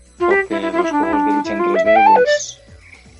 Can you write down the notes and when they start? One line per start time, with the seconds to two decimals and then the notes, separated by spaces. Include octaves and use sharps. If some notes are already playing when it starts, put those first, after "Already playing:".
0.20 F4
0.30 G4
0.51 E4
0.62 E4
0.72 E4
0.78 F4
0.83 E4
0.92 D4
1.03 E4
1.13 D4
1.44 E4
1.59 F4
1.75 E5
1.85 E5
1.96 G5
2.06 A5
2.16 B4
2.26 D5